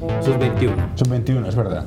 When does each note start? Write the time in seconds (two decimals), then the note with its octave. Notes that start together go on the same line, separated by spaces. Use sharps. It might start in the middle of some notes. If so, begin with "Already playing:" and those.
Already playing: E3
0.09 A2
0.25 C3
0.41 A2
0.56 G2
0.67 G2
0.78 F2